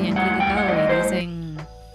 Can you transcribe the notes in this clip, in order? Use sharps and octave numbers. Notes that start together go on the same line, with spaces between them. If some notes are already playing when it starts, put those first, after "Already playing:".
Already playing: A2 G3
F#5
G5
F#5
D5
D#5
C5